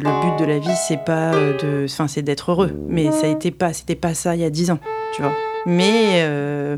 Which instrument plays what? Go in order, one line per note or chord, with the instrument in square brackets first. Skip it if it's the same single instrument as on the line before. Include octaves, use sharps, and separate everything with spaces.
[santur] G#3 [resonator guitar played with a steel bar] D4 F#4
[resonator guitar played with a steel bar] E5 F#5
[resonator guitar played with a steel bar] G4 G#4 [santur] C#5
[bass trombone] D2
D#4
[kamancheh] A4
A4
A4